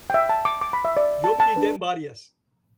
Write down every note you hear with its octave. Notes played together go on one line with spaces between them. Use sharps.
G5
E5
A5
D6
D6
B5
E5
D5
A5
A5
D4 B4